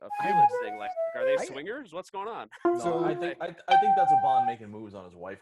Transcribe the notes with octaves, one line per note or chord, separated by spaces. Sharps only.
G#5
B4
F#5
E5
C5
F4
G5